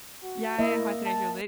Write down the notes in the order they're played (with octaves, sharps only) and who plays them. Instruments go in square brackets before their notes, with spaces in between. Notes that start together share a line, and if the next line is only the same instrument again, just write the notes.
[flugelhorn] F#4
[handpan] A#3 D#5 E5 [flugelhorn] E4
[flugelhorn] A5